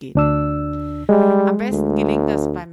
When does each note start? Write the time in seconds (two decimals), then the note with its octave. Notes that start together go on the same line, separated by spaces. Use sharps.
0.15 D2 D4 E6
1.09 G3 G#3
1.71 D2